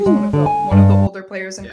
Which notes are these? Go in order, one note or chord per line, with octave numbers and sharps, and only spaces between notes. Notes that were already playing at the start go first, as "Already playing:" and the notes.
G#3
D3
G#5
G2